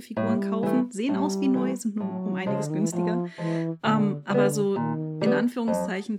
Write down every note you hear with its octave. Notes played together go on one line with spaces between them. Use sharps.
A2 G3
E3 A3
A2 G3
E3 A3
A2 F#3
C#3 F3 G#3
D3
D#3
E3
A2 F3
E3 F3 G#3
A#2 D3
D3 G3 B3
A#2 D#3
G3 B3
F2 F#3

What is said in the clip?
Figuren kaufen, sehen aus wie neu, sind nur um einiges günstiger. Ähm, aber so in Anführungszeichen